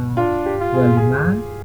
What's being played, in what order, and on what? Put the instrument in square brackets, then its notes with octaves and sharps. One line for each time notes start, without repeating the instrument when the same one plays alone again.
[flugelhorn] D4 [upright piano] F4
[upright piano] G4
[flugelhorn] F4
[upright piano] G#4
G#4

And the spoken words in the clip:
25